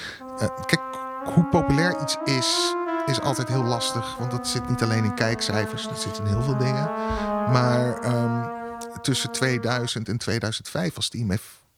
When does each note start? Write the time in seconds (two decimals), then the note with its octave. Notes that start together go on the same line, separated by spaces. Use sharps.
0.21 C4
1.21 C#4
1.53 C#4
1.87 D#4
2.20 E4
2.52 F4
2.86 E4
3.19 D#4
3.52 C4
4.18 B3
5.18 A3
5.50 A3
5.83 A3
6.49 G#3
6.83 A3
7.16 G#3
7.48 A3
7.82 A#3
9.14 A#3